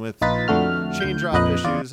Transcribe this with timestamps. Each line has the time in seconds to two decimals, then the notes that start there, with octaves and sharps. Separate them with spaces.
0.21 A#1 D#4 F4 B4 A6 B6
0.48 F2 D3 A3 F#4 F6
1.00 D2 G6
1.32 A#1 F2 D#4 B4 D#5 F#6
1.64 E2 F4 D5